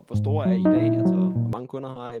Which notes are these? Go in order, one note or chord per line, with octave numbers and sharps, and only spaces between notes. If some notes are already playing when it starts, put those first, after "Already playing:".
G#2
F#3
D#4
A#2 E4
F#3
A#2